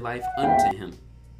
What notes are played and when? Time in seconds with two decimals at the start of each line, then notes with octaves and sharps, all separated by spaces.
0.22 F#5
0.35 F5
0.43 E5 G5